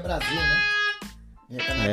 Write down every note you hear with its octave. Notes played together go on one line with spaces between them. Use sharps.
G#4
A4
G#4
E4